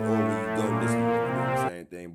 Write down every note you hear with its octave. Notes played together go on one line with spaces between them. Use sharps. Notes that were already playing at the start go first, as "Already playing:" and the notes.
Already playing: A2 A3
A#2 A#3
C3 C4